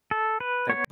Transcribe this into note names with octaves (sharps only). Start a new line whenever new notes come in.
A4
B4
B3 C#5